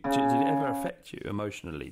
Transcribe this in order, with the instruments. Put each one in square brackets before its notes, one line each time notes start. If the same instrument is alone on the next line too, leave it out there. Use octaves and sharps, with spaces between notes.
[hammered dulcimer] C#3